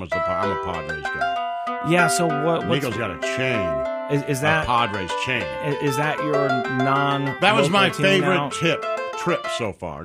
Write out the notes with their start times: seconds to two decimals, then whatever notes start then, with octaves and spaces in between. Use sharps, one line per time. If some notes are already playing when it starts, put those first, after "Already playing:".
0.12 E4 E5
0.43 G4 B4
0.74 G4 C5
0.89 G5
1.05 C4 G5
1.21 F5
1.36 B3
1.67 B3
1.98 G4 F5
2.29 B3
2.61 G4
2.91 C4
3.22 G4 E5
3.54 C4
3.85 D4
4.16 D4
4.47 D4 D5
4.62 D5
4.78 D4 C5
4.94 B4
5.09 D4 B4
5.40 D4 C5
5.71 A4 B4
5.87 A4
6.03 A3 B4
6.18 C5
6.33 G4 E5
6.49 F5
6.64 C4 G5
6.79 F5
6.95 G4 F5
7.11 A5
7.26 G4
7.42 C6
7.58 C4 C6
7.89 A3
8.19 C4
8.51 A3
8.82 F4 E5
8.97 C5
9.13 A4
9.29 D5
9.44 F4 E5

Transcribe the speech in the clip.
Was the I'm a Padres guy. Yeah. So what? What's, Nico's got a chain, is, is a that Padres chain. is that your non? That was my favorite now? tip trip so far.